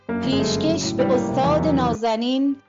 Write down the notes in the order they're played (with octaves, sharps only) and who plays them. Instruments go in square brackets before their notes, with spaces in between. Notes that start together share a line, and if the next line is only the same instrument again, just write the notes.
[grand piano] F#2 [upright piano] A#3
[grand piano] G1
[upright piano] G#3
[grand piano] F#3 [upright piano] A3
[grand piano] C#3
F#3
A2
[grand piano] A2 [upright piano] G3
[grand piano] A#3
C3
E2
F#3
D#3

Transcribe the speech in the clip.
پیشکش به استاد نازنین